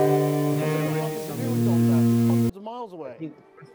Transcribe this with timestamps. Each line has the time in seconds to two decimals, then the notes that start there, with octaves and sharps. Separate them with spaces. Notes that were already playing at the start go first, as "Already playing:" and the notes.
Already playing: D3 G4 B4 D#5 F#5
0.55 D#3
1.33 A#2